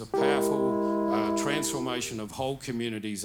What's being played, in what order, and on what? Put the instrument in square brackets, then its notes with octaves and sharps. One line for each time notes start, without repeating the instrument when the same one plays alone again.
[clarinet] G#3 [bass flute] E4 [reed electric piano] G4 A#4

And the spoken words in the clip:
a powerful uh, transformation of whole communities